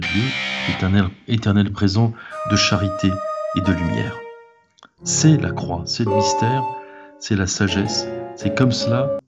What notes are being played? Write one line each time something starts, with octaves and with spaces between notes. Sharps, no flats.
C2 G5
D#5 D#6
A#4
G#2 C#3 F3 C#4
D4 G4 C#5 A5
E2 G#3 A3 C4 A4 A5
F#2 B2 E3 F4 F5 G#5
F2 G#2 C#3 A3
D#2 G#2 C#4 D5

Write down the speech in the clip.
Dieu, qui est un éternel présent de charité et de lumière. C'est la croix, c'est le mystère, c'est la sagesse. C'est comme cela